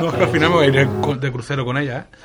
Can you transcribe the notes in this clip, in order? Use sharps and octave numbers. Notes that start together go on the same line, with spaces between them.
F#2 E3 F#4
F#2 D3 F#3 E4
G#2 F#3
F#4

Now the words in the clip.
No, es que al es- final me voy a ir de crucero con ella, ¿eh?